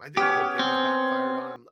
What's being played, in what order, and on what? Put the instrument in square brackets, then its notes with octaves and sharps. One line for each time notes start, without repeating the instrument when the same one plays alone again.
[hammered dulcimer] B3 C#4 C#5 [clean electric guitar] G4
[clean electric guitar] C4